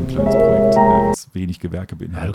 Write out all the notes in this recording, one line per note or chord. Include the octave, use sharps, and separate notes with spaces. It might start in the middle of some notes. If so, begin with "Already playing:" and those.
Already playing: C3
G#3 C#5
E5
A#4 C#5
G#3
G#3 G5 A#5